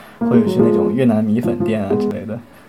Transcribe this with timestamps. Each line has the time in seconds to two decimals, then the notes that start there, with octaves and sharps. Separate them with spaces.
0.21 A#3
0.34 G#3
0.46 F#3
0.59 F3 G#3
1.44 F3
1.60 F3
1.90 G#3 B3